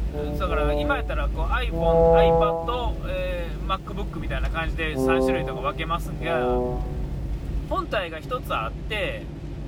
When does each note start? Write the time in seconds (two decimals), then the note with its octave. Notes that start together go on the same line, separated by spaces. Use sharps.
0.13 D3
0.44 D3
1.72 E3
4.93 C3
6.20 B2